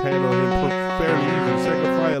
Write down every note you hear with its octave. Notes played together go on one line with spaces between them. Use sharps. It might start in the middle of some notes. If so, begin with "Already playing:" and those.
Already playing: F#4
F#3
F#3
F#4
F#3
F#4
C3
F#3
C4
C4
C4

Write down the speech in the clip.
handle him per- fairly easy. The second fight a